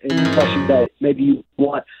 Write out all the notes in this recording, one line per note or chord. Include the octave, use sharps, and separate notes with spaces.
E3
D#3
G#2
F3
F#2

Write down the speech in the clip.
in rushing that maybe you want,